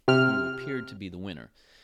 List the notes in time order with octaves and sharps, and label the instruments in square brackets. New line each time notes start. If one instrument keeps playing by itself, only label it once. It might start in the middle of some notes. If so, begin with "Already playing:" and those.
[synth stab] C3 F6